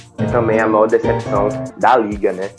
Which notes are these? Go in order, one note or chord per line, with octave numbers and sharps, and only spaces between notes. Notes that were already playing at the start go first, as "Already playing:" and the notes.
G#2 B2 D#3 A3
E2 A#3 A4
A#2 A#3 B3 G4 G#4 A#4
D#2 C3 C#5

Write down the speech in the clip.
É também a maior decepção da liga, né?